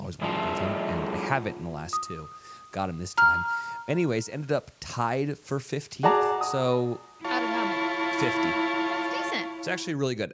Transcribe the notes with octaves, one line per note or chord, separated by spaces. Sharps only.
C2 F3
D#6
A#5 F6
F#4 G#4 D5 A5 A#5
D#6
E4 F4 C#5 A5